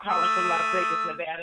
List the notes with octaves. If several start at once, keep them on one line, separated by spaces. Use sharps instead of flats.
A3 D#6 E6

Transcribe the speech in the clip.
calling from Las Vegas, Nevada,